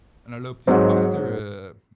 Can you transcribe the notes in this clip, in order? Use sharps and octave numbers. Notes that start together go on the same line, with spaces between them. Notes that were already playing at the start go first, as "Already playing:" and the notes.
G#2 F#3 C4